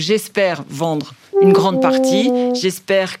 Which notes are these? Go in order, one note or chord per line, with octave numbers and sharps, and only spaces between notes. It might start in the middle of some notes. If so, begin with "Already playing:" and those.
G4
C4
B3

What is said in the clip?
j'espère vendre une grande partie. J'espère